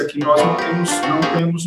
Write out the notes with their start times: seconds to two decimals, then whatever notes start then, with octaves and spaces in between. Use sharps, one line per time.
0.21 C3
0.37 F#3 A3 B3 C4 F4
0.58 G4 A#4
0.88 D4 F4
1.03 C4 D4 F#4
1.22 A#3 C4 C#4 G4 G#4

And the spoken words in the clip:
aqui nós não temos não temos